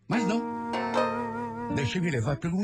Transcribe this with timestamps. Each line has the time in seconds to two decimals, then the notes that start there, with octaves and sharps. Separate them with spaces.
0.13 D#3 A#3
0.73 F#3 A3 C4
0.94 A4 C5 D#5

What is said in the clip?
Mas não. Deixei-me levar pelo